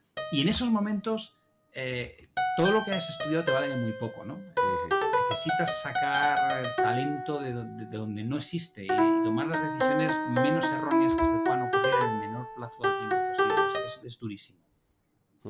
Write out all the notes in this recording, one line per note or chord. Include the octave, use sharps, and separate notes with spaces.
D#5
F#5
G5
E5
D#5
C5
B4
G4
A4
B4
E5
F#5
D#5
F#5
G5
F#5
F#5
D#5
D#5
F#4
F#4
E4
D#4
C4
D#4
C4
D#4
E4
E4
F#4
G4
C5
B4
A4
G4
F#4
G4
A4
G4
D#5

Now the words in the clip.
en esos momentos eh, todo lo que has estudiado te vale de muy poco, ¿no? Eh, necesitas sacar talento de, donde no existe y, tomar las decisiones menos erróneas que se puedan ocurrir en el menor plazo de tiempo posible. Es, durísimo.